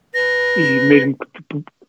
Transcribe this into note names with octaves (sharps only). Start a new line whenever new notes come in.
B4 A#6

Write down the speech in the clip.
e mesmo que te,